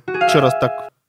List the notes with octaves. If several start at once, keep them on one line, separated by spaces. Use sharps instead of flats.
F#4
G#4
F5
E5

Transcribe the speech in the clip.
вчора, так